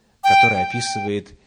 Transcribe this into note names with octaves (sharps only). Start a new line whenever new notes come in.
G5